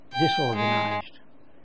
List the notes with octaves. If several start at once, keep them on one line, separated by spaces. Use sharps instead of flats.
G5
G#3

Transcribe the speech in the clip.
disorganized.